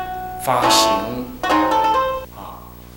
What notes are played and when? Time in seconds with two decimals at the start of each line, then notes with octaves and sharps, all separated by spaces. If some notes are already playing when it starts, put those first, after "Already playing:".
Already playing: F#4
0.62 F#3 A3 C#4 E4
1.43 F#4
1.49 F#3 C4 D#4 G#4
1.71 A4
1.84 A4
1.94 C5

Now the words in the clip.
发行啊，